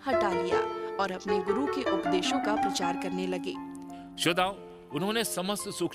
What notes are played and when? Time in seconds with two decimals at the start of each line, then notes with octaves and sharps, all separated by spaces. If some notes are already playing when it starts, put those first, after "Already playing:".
0.13 F4 E5
0.32 A#4
0.51 A4
1.28 F#4 G#4
1.48 G4 A4
1.67 F#4 A4
1.86 E4 D5
2.05 D4 F5
2.25 C4
2.31 F#5
2.43 D4
2.57 G5
2.62 C#4
2.82 C#4 G#5